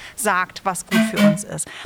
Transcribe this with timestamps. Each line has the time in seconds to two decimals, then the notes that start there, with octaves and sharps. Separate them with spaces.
0.92 A3
1.17 G#3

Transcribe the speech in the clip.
sagt, was gut für uns ist.